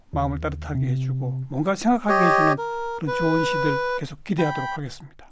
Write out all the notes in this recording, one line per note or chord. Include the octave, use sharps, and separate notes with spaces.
D#2
C3
G4 C#5 D#5
A#4
B4
G5 B5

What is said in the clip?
마음을 따뜻하게 해주고 뭔가 생각하게 해주는 그런 좋은 시들 계속 기대하도록 하겠습니다.